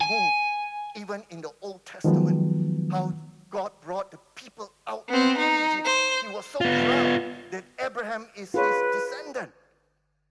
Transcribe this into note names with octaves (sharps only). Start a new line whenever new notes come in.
G#5
D#3 F3 F#3 G#3 B3
B3 C4
D#4
C5
B3 F4
F4 G#4 B4 C#5